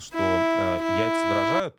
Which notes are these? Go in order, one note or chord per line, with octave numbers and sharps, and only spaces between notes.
E4
E4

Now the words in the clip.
что э, яйца дорожают,